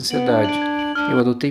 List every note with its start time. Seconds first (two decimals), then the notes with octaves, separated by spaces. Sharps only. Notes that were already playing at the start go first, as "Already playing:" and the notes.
0.11 B3 D7 F#7
0.28 D4 G#6
0.45 D7 F#7
0.62 G#6
0.79 D7 F#7
0.95 D4 F6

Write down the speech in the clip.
ansiedade. Eu adotei